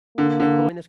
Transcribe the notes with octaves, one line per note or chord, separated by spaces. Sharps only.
D3 A#3
D3